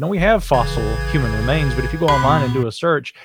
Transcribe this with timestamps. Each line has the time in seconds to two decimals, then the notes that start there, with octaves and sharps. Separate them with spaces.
0.18 E1
0.54 C#3 E3 G#6
0.75 A1
2.08 C2 G4 B5 F#6 B6
2.23 A#2 B3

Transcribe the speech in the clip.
Now we have fossil human remains, but if you go online and do a search,